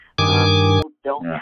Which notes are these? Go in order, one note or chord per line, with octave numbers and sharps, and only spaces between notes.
G2 D#3 G#5 D6